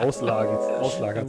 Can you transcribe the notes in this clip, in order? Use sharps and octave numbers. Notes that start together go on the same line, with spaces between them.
A2 G#3 B3 C#5
C#5